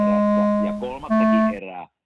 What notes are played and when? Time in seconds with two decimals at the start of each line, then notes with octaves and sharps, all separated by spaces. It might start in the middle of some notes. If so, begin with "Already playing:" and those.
Already playing: G#3
1.10 A3